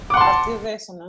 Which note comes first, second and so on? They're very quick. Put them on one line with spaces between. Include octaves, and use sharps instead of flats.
D6 F#5 C6 A5